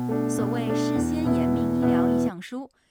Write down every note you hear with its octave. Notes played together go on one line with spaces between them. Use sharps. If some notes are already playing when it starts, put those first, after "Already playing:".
Already playing: B2
A3 D4
B2
A3 D4
E2
B2 B3 E4
E2
B2 B3 E4